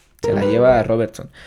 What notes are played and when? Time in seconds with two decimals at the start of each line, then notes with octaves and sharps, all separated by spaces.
0.24 A#4
0.33 G3
0.42 B4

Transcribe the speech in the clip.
se la lleva a Robertson.